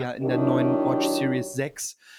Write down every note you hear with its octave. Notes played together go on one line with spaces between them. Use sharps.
D#3 F#3 D4 E4 G4